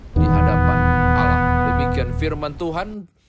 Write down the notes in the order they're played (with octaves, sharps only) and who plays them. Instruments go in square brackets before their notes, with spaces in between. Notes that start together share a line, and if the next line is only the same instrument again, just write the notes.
[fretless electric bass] D#1 E2 D#3 [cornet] B3